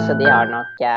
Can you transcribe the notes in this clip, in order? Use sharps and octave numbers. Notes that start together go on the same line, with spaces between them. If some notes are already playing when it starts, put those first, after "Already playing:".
Already playing: A2 E3 A3 F#6
G6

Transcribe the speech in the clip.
så de har nok